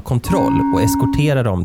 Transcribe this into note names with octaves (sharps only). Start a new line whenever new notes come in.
C#4 A#5